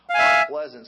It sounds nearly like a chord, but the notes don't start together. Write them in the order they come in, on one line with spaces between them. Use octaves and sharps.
F5 G#5 E5